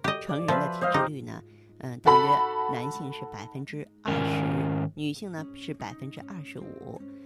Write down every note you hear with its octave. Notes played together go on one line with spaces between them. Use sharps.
G4 D#5
D5
F3 B4 C5 E5
C5 D#5 F5
D#4 G4
F#4 A4 B5
G#2 D#3 C#4 A#4